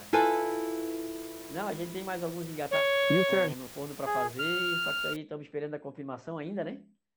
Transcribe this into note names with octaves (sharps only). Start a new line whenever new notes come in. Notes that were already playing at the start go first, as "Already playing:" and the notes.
E4 F4 A4 B4 G#5
C#5
G#4
F6